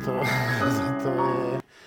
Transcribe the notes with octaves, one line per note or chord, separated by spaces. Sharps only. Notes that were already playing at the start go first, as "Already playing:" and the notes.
Already playing: C2 G#6
C3 C7
A#6
G#6
C#4 D#6 F#6
F4
A#5 C#6